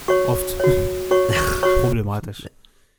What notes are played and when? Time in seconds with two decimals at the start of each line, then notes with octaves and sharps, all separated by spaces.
0.08 F#4 C#5 C#6
0.60 F#4 C#5
1.11 F#4 C#5 C#6
1.37 C#6
1.63 F#4 C#5 C#6